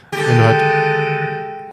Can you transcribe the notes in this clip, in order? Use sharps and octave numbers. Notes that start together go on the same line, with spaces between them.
D3 D#3 G#3 G4 A4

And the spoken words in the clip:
wenn du halt